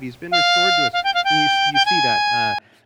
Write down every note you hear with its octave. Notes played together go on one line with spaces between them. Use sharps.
F5
F5
G5
F5
G5
G5
G#5